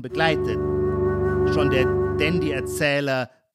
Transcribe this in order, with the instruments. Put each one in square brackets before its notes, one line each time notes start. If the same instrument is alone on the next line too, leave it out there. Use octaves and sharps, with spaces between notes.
[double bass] D2 G2 [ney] F#4